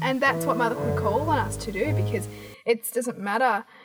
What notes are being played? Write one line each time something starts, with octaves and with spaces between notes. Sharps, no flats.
E3
F#2 D3
G#1
G#2